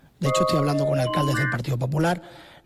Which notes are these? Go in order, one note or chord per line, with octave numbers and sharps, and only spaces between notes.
C5 D#5 C#6 D#6 C7
D#5
D#4 C6 F#7
D6 F#6 G6 A6 A#6 C7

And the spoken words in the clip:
De hecho, estoy hablando con alcaldes del Partido Popular